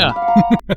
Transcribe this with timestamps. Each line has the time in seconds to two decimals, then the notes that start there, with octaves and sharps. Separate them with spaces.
0.04 D6
0.10 B5
0.16 F5
0.22 F#5
0.28 A#5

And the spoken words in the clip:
Ja.